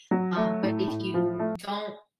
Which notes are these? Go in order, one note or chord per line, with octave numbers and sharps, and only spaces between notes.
F#3
A3
A2
A2
F3
A3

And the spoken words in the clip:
Um, but if you don't